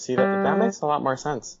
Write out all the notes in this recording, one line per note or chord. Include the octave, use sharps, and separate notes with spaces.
G3